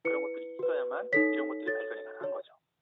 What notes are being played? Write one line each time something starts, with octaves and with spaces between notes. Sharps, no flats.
E4 B4 C#7
F#4 B4
D#4 A4 C#5 B6
F#4 A4 C#5 A6
F#4 C#5